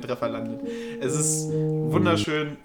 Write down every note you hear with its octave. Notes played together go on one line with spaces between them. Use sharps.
C#4
A#3
D#3
D#3
G#2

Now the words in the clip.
Treffer landet. Es ist wunderschön.